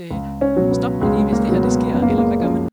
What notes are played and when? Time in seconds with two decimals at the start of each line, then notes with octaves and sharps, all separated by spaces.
0.11 C#2
0.41 C#4
0.57 B2 F#3
0.71 B3
1.02 C#2 G#3
1.17 G#3
1.32 A#3
1.48 B2 F#3
1.63 B3
1.94 F#1 B3
2.02 A#3
2.09 G#3
2.18 A#3
2.40 F#2 F3